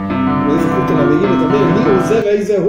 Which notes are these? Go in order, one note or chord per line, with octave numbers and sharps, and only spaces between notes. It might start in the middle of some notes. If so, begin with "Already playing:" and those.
Already playing: G2
C3
D3
E3
D3
C3
A#2
C3
D3
E3
A2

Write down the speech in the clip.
Como dice justo en la Megillah también,